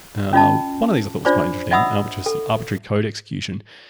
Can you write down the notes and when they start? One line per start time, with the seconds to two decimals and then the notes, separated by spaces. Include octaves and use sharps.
0.33 C#4 F4 D#5 A5
1.25 D4 F4 C5 D5 D6
1.71 D#5 E5 F#5 B5 D#6 E6
2.26 A4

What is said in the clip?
Uh, one of these I thought was quite interesting, uh, which was arbitrary code execution